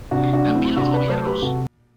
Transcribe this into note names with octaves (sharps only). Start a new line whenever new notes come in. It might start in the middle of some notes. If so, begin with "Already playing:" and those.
C3 D4 F#4
D4 F#4
F#3 A3
C4 E4
C3 D4 F#4
B4 D5
F#3 A3 A4 C5
G4 B4
C3 F#4 A4